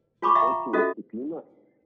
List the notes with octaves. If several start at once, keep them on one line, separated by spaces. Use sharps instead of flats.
F4 C#5 G#5 B5 C#6 D6
E5 F5 G5 A#5 C#6
A#5
C#4 F4 F#4 A4 D#5 E5